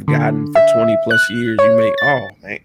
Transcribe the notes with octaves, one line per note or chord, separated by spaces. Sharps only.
D3
E5
F#6
C#5
A6